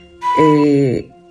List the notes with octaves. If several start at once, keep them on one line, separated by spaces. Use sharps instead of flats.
B5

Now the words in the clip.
eh,